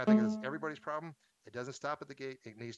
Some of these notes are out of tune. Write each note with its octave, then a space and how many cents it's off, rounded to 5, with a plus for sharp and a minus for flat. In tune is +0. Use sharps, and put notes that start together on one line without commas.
A3 -35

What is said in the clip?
I think it's everybody's problem. It doesn't stop at the gate. It needs